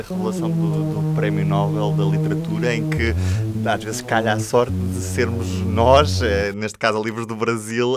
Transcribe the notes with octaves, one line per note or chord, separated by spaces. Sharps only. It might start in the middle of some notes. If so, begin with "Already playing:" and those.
F#3
E3
D#3
D#3
E3
D#3
E2
F#2
A2
A2
A2
B2
A2
F#2
E2
F#2
E2